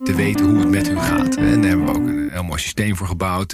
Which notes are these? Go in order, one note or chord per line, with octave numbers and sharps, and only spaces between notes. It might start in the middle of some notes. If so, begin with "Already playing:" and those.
Already playing: C4
E3 G3 B3
A2 D4
F3 B3
E2 D4
D4
C3 F3 B3 E4
D4
G2 C4
E3 B3 D4
G2
D3 A3 C4
B2